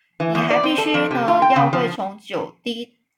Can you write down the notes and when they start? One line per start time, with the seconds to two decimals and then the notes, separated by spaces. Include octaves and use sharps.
0.20 E3
0.35 E2
0.50 D5
0.63 C4
0.78 A4
0.94 F2
1.11 C3
1.28 F4
1.42 G5
1.56 C#3
1.73 F3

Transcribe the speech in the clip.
你还必须呢，要会从酒滴